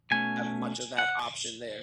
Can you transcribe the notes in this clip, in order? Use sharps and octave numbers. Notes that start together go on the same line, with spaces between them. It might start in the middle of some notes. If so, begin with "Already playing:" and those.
B2 A3 C#4 G#5
F#5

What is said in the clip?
have much of that option there.